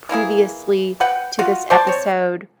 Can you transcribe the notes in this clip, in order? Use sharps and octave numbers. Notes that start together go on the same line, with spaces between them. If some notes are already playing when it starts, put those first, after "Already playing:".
E3 A#3 E4 G#4
B4 F#5 G5
F4 F#4
C5 D5 G5 A5
C4 C#5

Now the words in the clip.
previously to this episode.